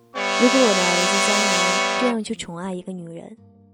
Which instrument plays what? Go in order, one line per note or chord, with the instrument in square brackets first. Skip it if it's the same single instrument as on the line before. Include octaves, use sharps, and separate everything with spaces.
[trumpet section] G3 B3 C#5 E5 C#6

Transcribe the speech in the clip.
如果我的儿子将来这样去宠爱一个女人，